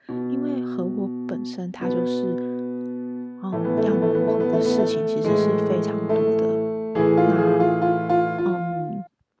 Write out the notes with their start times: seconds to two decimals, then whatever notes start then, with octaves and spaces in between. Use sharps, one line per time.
0.09 B2
1.81 B2 B3
3.52 A2 E3 A3
3.65 B3
3.77 A3
3.90 B3
4.02 A3
4.15 B3
4.27 A3
4.40 B3
4.53 A3
4.65 B3
4.78 A3
5.24 A2 E3 G#3
6.09 A3
6.95 A2 E3 G#4
7.17 F4
7.38 G#4
7.60 F4
7.82 F4
8.09 F4
8.38 F4